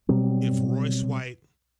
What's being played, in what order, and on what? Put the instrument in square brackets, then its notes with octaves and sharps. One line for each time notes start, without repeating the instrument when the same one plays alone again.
[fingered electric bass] B2 F#3 G3 C4